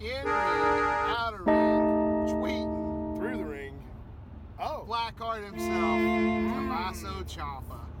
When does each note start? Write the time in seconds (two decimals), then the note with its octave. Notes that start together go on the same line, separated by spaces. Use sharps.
0.24 D4 G#4 A#4
1.46 A3 D#4 G4 D#5 A5 A#5
5.52 A3 F4